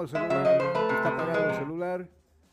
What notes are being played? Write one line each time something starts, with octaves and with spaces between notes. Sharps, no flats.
G#3 E5
C#3 E5
C#3 D#5
F3 C5
A3 B4
C3
C3
F3
G#3
C3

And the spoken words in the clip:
al celular, está apagado el celular